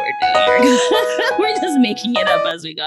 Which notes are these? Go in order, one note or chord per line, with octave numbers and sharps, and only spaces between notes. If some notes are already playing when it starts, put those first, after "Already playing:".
Already playing: G#5
F#5
D#5
B4
B4
D#5
G#5
F#5
F#5
D#5
D5